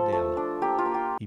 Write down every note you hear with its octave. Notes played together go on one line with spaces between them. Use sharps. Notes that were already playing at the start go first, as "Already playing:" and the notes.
Already playing: F3 A4
A3
D4
A#3 G4
F4
A#3
G4